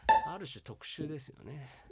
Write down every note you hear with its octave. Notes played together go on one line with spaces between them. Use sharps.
A5